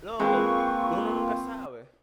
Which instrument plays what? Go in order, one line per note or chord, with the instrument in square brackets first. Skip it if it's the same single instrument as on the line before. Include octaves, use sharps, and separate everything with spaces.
[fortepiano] G#3 [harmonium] A#3 F4 [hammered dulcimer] C4 B4 C5 [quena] C#6